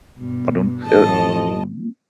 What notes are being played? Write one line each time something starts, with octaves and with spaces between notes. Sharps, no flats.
G2 B2
A1 D#5 A5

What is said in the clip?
Pardon. Uh,